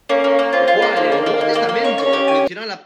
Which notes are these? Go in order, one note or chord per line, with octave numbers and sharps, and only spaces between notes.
A#3 C#4
A#3
A#3
C4 F4
F4
G#3
A#3
F3 A#3
C#3 A#3
D#3
A#3
D#3 A#3
A#3
A#3
C#4 C#5
C#5
C#4
G4
G#5